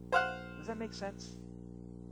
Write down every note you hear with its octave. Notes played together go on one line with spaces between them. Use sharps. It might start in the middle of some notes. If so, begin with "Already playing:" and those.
C5 F5 F#5